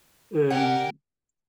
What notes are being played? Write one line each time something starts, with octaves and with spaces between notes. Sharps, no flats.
G4 A#4 F#5 G#5